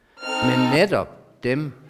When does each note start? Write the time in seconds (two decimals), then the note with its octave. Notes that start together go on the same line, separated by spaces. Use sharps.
0.23 C4 D#4 A4 F6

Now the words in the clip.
men netop dem,